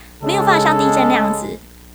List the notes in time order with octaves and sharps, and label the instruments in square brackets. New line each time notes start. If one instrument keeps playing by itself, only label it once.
[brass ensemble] C#3 G#3 [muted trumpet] A4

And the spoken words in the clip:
没有办法像 DJ 那样子